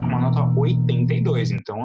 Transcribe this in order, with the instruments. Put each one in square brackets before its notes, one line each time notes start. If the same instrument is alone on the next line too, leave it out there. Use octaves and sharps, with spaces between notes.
[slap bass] B2 E3 A#3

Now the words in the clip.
com uma nota 82. Então,